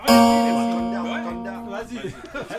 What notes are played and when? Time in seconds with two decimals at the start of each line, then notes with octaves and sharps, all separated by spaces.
0.08 A#3 C#5 G5